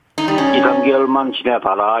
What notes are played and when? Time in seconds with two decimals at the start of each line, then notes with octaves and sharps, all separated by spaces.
0.18 D#4
0.28 G3
0.38 C#4